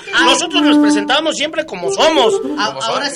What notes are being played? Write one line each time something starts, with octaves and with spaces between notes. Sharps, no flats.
E4
D4
G4
G4
A4
G4
C4
D4